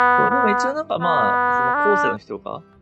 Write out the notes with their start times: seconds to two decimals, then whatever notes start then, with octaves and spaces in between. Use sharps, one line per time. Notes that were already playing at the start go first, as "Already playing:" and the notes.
Already playing: B3
0.30 B3
1.01 B3
1.75 D4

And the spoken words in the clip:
そうでも一応なんかまあ、その後世の人が